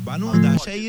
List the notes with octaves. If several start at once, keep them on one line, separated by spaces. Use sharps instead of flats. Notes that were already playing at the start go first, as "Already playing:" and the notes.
Already playing: A#2 F#3
A2 F3 A3